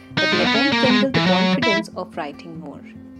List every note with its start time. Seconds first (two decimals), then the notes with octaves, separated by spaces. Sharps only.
0.18 D#4
0.32 G#3
0.40 A#3
0.47 B3
0.54 C#4
0.72 A#3
0.85 A#3
0.91 G#3
1.15 E3
1.26 F#3
1.63 E4